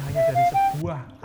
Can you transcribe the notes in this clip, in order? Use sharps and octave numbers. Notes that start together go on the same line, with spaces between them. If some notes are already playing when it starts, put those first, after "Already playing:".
E5
F5
G5